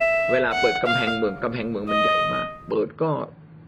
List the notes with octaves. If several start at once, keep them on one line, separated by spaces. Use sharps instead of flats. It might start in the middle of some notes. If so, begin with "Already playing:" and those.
Already playing: E5
F#5
F5
D#5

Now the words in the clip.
เวลาเปิดกำแพงเมืองกำแพงเมืองมันใหญ่มาก เปิดก็